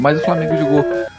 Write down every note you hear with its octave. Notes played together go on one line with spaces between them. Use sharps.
A#4 D5
C#5 E5
A#4 D5
G4 E5
G4 E5
F4 D5
C#5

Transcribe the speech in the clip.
mas o Flamengo jogou.